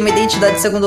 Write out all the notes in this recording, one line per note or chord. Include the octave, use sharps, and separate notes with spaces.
A2 A4
E3
B4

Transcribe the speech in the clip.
uma identidade segundo